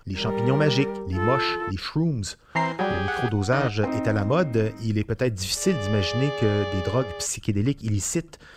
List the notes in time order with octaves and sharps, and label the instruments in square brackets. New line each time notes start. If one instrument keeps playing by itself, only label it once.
[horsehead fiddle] G3 A#4
F4 A4
[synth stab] E3 A#5 C7 [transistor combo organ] C4
[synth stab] F#3 G3 [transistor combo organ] G4 G#4
[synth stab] F#5
[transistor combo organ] D3 D#3
[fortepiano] C4 D#4
[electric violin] G#4 D5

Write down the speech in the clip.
Les champignons magiques, les moches, les shrooms. Le microdosage est à la mode. Il est peut-être difficile d'imaginer que des drogues psychédéliques illicites